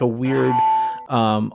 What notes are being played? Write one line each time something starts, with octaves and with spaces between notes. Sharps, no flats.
A2
A#2
B2